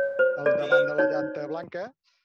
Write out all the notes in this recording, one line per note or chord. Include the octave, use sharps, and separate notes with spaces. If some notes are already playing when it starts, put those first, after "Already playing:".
Already playing: C#5
C5
A4 D5
C5
D#4 C#5